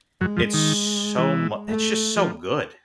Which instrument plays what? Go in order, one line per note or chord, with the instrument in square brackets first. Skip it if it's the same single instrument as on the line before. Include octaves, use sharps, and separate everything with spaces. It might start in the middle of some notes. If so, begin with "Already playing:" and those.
[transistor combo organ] F#2 F#3 [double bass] G#3
[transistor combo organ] F2 F3
D#3
E3
[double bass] A3
[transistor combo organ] F3